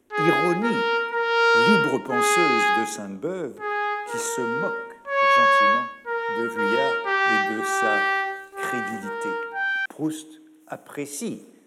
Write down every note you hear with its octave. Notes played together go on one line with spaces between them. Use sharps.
G#4
A#4
A#4
G#4
G#4
A#4
C#5
A#4
A#4
G4
G4
G4
A#4
G5